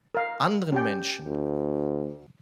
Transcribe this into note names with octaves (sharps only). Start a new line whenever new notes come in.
A#4 F5
C#4 G4 G5
D2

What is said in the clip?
anderen Menschen